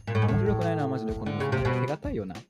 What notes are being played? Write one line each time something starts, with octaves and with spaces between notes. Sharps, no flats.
A#2
A2
G#2
A2
D3
C#3
C3
B2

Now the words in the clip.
面白くないな、マジでこの予想。なんか手堅いよな。